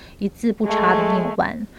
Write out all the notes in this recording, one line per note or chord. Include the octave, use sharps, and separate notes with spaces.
G#3 A3